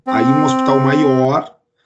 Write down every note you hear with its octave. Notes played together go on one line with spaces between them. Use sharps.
C4